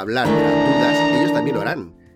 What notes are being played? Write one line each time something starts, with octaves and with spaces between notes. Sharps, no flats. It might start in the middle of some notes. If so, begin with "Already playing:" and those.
D#3 E3 A3 D4 A#5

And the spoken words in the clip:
hablar de las dudas, ellos también lo harán,